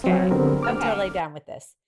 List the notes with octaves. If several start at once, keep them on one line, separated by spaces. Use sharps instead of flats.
F#3 C4
D3 B3 C4 G4 A#4
D6 F6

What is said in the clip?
Okay. I'm totally down with this.